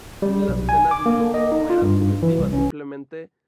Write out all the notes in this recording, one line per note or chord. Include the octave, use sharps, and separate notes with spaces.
G3
B1
G#5
D6
A#3
D#5
D#4
F4
G2
E3
C2
C#4